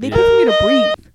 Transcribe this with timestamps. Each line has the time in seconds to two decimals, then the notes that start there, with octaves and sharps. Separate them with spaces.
0.12 A#4
0.50 D#5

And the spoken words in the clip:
They paid for me to breathe.